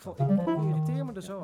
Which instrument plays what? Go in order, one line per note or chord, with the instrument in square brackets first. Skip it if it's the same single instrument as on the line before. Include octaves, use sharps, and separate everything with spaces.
[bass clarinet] C#3
G3
F3
E4
D#3